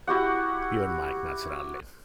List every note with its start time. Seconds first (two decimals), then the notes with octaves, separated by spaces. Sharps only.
0.07 E4 F#4 G4 F#5